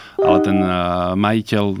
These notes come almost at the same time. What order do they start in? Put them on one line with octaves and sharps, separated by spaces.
G4 D#5 F#5 D#4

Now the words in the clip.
ale ten eh, majiteľ